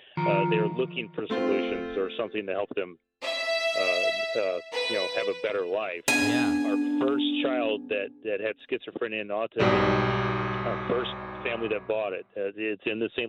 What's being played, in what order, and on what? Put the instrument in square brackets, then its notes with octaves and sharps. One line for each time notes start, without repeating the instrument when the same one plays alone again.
[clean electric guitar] D#3 F3 F4 A#5
[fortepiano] A3 C4 F4
[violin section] E5
B4
[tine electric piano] B3 C#4 G#4 [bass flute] D4 [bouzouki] G#5
[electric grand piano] B1 G#2 B2 G3 D5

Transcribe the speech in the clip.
Uh, they're looking for solutions or something to help them, uh, uh, you know, have a better life. Yeah. Our first child that that had schizophrenia and autism, our first family that bought it, uh, it's in the St.